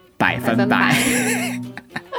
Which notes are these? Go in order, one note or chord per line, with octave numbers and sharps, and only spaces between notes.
B2 F#3